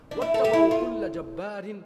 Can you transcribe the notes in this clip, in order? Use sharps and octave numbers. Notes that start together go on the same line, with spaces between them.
D4
E4
A4
G4
E4
F4